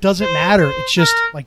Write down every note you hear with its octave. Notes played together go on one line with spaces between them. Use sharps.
C5
C5
A#4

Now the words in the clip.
doesn't matter. It's just like,